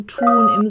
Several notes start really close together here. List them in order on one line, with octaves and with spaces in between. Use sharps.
C#5 F5 D#6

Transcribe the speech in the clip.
tun im